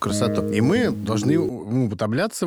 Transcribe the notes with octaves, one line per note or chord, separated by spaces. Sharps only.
G#2 D#5
A#4
A#4
A#4
G#2 G#3
G2
G#2 G#3
D#4
F#4